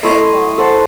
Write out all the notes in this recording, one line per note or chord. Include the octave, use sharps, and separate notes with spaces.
A3 E4 D#5 C6
A4 C5 F#5 A5